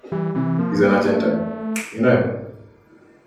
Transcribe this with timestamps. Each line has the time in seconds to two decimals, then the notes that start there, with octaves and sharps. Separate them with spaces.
0.12 E3 G3
0.35 C3 E3
0.59 F3 A#3
0.83 G3 A#3
1.06 A3 A#3